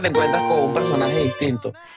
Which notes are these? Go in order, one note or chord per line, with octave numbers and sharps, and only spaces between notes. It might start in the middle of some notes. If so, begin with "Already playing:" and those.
A#2 A#4 G5
F#4 C5 D5